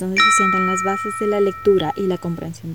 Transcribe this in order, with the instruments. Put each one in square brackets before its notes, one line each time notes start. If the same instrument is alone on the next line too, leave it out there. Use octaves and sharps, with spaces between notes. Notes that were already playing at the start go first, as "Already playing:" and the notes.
[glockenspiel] E6 A#6 D7